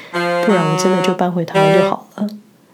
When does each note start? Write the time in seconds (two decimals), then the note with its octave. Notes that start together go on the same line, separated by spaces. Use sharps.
0.14 F3
0.49 F#3
1.54 G3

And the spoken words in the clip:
不然我真的就搬回台湾就好了。